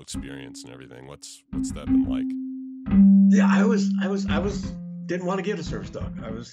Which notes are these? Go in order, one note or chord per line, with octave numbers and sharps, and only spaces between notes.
C#4
C4
B3
C4
C4
G#3
G3
G3
F#3
F3
F#3
F3
E3
E3
F3
F3
F3